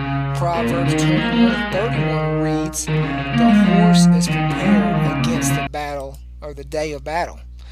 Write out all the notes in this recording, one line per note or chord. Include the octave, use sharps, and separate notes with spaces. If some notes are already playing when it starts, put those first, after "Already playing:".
Already playing: C#3
A#2
C#3
D#3
D#3
A#3
A#3
G#3
C#3
D#3
D#3
C#3
C#3
A#3
G#3
F3
D#3
C#3
G#3
F3
D#3
C#3
A#2
C#3
C#3